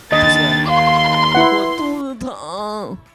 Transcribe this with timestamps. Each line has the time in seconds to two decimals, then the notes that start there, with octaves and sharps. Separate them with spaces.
0.12 D#2 D4 D#5 A6
0.69 F5 C6
1.35 E4 B4 F#5